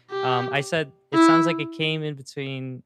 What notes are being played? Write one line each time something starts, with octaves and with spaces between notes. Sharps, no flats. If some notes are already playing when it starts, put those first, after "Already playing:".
G4
E4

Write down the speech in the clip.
Um, I said it sounds like it came in between.